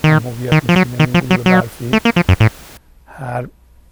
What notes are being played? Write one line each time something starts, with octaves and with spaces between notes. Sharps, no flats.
D#3
D#3
F3
F#3
D#3
F3
F#3
F#3
A3
A#3
F3
F#2
A2